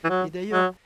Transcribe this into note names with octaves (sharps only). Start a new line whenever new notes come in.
E3
F#3
F#3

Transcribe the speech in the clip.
Et d'ailleurs,